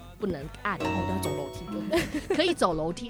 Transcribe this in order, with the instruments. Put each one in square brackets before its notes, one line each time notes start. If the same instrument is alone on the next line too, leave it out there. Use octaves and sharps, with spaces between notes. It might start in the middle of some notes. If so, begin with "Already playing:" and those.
[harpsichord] F#2 [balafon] D#4 C#5 [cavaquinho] E5 A#5
[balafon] F#4 B4 C#5 [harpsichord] C#6
[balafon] G#3 D#4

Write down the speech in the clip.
不能按哦，哦，都要走楼梯，可以走楼梯。